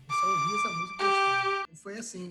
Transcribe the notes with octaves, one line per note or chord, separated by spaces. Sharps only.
D6
G4